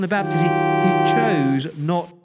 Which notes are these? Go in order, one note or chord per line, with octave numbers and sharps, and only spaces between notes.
D#3 F#3 F4 G4 G5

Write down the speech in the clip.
the Baptist. He, he chose not